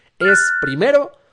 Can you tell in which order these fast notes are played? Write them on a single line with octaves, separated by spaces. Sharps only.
F6 A6 F#6